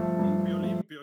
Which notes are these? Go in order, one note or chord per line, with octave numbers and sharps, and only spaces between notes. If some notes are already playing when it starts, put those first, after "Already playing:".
Already playing: G2 F3 A3 A5
G2
F3 A3